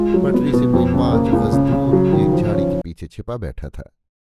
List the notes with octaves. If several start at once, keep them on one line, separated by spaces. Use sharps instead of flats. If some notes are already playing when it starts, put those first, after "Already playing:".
Already playing: G#3 F4
F#3
B3
B2
F2
C#3
A#3
C#2
C#3
C#3
F#3
D#3
F3
C#4